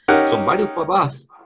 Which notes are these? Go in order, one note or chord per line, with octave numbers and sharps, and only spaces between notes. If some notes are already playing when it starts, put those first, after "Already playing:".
C#4 D#4 G4 A#4 F#5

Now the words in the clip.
Son varios papás,